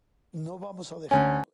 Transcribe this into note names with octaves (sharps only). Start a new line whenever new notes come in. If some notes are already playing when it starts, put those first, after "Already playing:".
D2 C#4 G#5